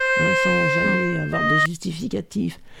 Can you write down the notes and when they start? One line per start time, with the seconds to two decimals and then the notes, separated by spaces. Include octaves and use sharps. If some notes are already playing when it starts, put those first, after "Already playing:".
Already playing: C5
1.34 D#5